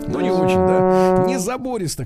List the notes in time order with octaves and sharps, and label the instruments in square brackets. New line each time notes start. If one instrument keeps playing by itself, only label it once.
[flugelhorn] F#3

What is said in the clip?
Ну, не очень, да? Не забористо,